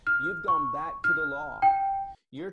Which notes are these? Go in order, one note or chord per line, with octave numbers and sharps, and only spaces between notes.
F6
C#6
F6
G5